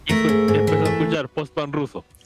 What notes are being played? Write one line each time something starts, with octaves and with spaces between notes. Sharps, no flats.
A3 A#4
G#2
G#2
E3
A3